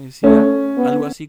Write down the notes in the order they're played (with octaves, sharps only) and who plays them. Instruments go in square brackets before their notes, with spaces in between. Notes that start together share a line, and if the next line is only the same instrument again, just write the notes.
[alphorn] A3 [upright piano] C#4
[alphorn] B3